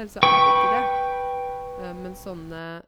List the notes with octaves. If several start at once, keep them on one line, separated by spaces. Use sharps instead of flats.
B4 G5 C#6